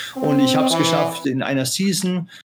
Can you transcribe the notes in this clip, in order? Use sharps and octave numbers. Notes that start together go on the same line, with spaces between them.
C4
E3